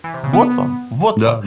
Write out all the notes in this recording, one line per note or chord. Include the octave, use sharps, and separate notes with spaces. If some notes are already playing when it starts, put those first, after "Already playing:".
E3
C3
C#3
B3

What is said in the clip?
Вот вам, вот да, вам.